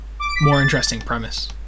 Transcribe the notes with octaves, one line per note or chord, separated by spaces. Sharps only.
D6
D7
B6
D6
A6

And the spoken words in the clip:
more interesting premise,